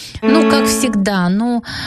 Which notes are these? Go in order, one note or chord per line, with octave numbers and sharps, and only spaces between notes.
A3 C#4